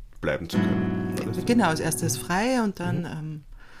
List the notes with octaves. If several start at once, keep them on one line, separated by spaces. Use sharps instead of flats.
G#2 B2 F#3 D4 E4